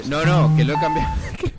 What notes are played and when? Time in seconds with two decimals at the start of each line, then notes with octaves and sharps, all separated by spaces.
0.24 D#3
0.75 A5